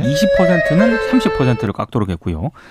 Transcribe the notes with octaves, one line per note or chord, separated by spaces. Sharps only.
C#5
E5
D#5
C#5
C5
A4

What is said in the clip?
20%는 30%를 깎도록 했고요.